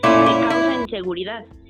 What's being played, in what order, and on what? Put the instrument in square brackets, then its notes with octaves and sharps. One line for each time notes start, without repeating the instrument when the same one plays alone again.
[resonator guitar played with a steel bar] A#2 A3 C#4 E4
E4
E4